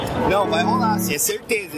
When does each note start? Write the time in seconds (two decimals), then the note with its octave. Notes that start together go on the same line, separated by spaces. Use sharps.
0.17 B4
0.25 A2 F#3 A3 F#4 A4
0.40 F#4
0.44 E4 G#4
0.64 E4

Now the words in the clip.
Não, vai rolar, assim, é certeza.